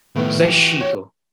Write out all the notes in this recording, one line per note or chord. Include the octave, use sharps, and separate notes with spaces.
A2 D#3 F3 B3
E3 F#4 G4
C#5